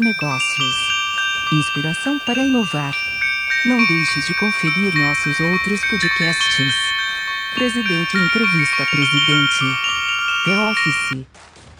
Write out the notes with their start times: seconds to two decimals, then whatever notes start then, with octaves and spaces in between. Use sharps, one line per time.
0.02 G6 D7
0.21 E7
0.31 D6
0.40 F7
0.57 F7
0.60 D6 G7
0.90 G6 F7
1.18 G6
1.47 D6
1.76 D6
2.06 G6
2.27 F7
2.35 G6 E7
2.63 D6
2.92 D6 D7
3.21 G6 C#7
3.50 G6 A#6
3.79 C#6 D7
4.08 C#6 D7
4.38 G6
4.66 E6 D7
4.96 C#6 A#6
5.24 G6
5.54 C#6
5.83 G6 C#7
6.03 A6
6.11 C#6
6.22 A6
6.40 C#6 G7
6.69 G6 G7
6.99 G6
7.28 C#6
7.57 C#6 F7
7.85 G6 D7
8.15 F6 A#6
8.30 D7
8.44 C#6 D7
8.59 C#7
8.73 C#6 D7
8.88 F7
9.02 F6 G7
9.17 G7
9.32 F6
9.61 D6
9.84 F7
9.89 D6 G7
10.09 F7
10.19 F6
10.28 E7
10.47 F6 D7
10.77 C#6 A#6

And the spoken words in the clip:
Negócios. Inspiração para inovar. Não deixe de conferir nossos outros podcasts. Presidente Entrevista Presidente. The Office.